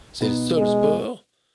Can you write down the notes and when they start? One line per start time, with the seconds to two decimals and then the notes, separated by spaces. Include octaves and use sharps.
0.20 B2 B3 D#4
0.57 G#3